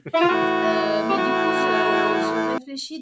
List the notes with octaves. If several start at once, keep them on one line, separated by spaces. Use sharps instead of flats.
E4
F4
A2 E3 F#4
G4
F#4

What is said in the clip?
Euh, mais du coup, je, je réfléchis.